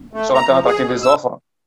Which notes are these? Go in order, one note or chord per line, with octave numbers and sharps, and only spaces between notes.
A3
A#5
F3
G#4
B2
E6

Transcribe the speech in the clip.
sur internet راه كاين les offres